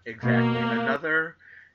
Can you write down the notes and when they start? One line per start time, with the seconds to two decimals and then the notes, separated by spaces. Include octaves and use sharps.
0.24 B2 A#3